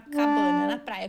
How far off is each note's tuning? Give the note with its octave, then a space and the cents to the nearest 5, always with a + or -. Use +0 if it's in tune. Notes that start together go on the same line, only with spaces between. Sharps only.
D4 -10